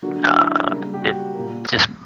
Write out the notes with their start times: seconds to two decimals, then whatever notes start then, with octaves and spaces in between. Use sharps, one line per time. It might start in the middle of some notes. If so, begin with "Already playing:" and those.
0.02 D3 F#3 A#3 F#4
0.36 E4
0.68 C#3 G3 A#3
0.94 G4
1.02 F#4
1.35 A#2 A#3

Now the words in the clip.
uh, it just